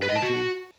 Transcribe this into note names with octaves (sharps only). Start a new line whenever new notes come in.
B4
D#5
A5
F#4